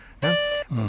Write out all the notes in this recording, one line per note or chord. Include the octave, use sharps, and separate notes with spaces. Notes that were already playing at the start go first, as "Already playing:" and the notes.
D5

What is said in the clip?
Ja? Mhm.